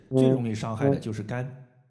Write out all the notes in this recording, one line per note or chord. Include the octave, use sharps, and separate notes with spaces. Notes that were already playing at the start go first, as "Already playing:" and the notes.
C3
C#3